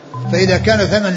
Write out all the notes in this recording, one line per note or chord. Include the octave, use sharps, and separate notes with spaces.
B2
G3
G2
F2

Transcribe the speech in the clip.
فإذا كان ثمن